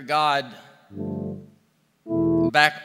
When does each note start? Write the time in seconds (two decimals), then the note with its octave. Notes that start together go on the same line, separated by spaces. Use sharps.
0.91 G2 D3 F3 A3
2.07 E2 B2 A3 E4